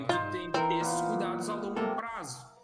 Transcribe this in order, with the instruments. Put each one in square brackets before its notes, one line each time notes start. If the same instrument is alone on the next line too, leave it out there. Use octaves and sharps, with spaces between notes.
[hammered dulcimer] D#4 C5 [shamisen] F4
[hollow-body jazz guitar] E3 A#4 [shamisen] C4
[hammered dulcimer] A#2 B3
[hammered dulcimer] C3 [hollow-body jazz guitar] A#3 A4